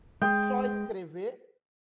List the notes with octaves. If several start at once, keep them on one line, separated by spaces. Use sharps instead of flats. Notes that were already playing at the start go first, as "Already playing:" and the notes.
G#3 G5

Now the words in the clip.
só escrever,